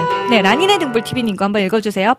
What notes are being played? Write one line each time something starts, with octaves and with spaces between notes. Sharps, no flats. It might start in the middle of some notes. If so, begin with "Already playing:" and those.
Already playing: B4
G3
D3